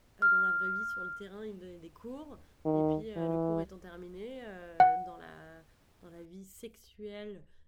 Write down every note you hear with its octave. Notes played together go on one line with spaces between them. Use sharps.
F6
D#3
E3
F#5